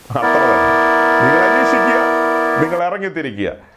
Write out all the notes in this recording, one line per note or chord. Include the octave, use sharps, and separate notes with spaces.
B3 E4 A#4 D5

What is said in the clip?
അത്ര തന്നെ. നിങ്ങൾ അന്വേഷിക്കുക നിങ്ങൾ ഇറങ്ങിത്തിരിക്കുക.